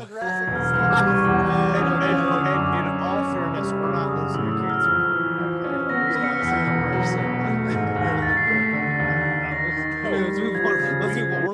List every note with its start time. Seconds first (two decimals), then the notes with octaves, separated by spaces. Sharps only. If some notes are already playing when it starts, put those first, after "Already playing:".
0.21 F#3 G#6
0.47 E1
0.56 F6
0.73 C2 F6
0.90 D6
1.00 G3
1.08 C#6
1.25 E2 D6
1.50 E2
1.76 C#4 D#6
2.02 C#4 E6
2.28 D3 D#6
2.53 F#2 D6
2.67 D6
2.80 C#4
3.06 C#4
3.31 F1
3.57 G3
3.83 C#3 D6
4.09 F#2 D#6
4.34 A2 E6
4.52 E6
4.60 F#3
4.70 F6
4.86 F2
5.11 E3
5.38 F3
5.64 C#4
5.90 B3 A#6
6.07 B6
6.15 B3
6.24 C#7
6.41 E2 B6
6.66 E1
6.93 F#3
7.18 B2
7.44 A3
7.70 G#2
7.96 D#2 A#6
8.22 D#2 A6
8.37 C7
8.47 A3 B6
8.73 D3
9.00 D#2
9.26 D#2
9.50 D#3 A#6
9.76 D#3
10.03 G3
10.29 G3
10.55 F3 G#6
10.79 C#3
11.07 F3
11.32 F3